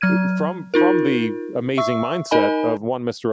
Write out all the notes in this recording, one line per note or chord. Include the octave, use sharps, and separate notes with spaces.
F#3 F6 G#6 D#7
D#4 F4 A#4
E5 C#6 E6
D#4 A#4 D#5 G#5 B5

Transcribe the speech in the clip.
from from the amazing mindset of one Mr.